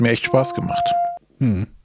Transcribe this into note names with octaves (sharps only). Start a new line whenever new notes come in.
F4
F5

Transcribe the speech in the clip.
mir echt Spaß gemacht.